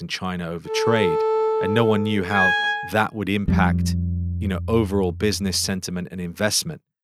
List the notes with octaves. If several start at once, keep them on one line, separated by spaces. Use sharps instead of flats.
A4
G#5
F2 F3 G3 C4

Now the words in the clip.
and China over trade, and no one knew how that would impact, you know, overall business sentiment and investment.